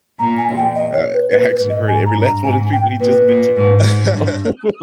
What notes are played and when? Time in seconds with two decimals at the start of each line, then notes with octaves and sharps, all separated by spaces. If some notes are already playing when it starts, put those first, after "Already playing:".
0.19 A#2 A#5
0.38 G#5
0.57 G5
0.75 D#5
0.94 C#5
1.13 B4
1.31 A#2 B4
1.50 B4
1.59 G#2
1.70 D#5
1.88 G#2 G#5
2.06 A#5
2.16 G2
2.25 A#5
2.44 G#2 G#5
2.73 G5
3.00 A#2 B4
3.28 A#2
3.57 G#2
3.84 G#2
4.12 G2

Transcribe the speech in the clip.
Um, I I actually heard every last one of the people he just mentioned. and